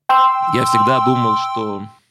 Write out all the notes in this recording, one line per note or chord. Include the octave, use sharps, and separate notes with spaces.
G5 C6 E6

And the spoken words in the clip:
я всегда думал, что,